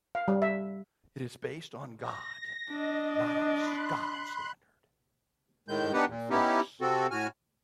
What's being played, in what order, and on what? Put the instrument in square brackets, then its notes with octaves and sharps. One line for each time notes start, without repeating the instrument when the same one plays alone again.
[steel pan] F5
G3
E5
[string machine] A#6
[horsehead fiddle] D4 [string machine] D#5
[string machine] B5 C6 F#6
[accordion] A2 D#3 G#3 G6
B3 D4 D#4 G4 B4 F#5
A#2
B3 C#4 D#4 E4 G4
C3 C4 F#4 A4
A2 F#4 G#5 F6